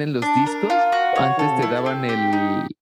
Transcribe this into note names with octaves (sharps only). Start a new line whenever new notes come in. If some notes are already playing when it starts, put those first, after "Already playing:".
D4
A#4
F4
F#4
C#5
A4
E4
C4
G4
D#4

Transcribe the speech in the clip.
en los discos, antes te daban el,